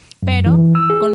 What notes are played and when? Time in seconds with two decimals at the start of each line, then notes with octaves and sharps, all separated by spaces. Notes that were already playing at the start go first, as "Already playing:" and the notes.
0.23 F#2
0.46 E3
0.75 E6
0.90 G#4